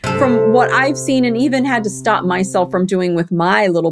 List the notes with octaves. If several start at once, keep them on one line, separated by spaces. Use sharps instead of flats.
C3 A4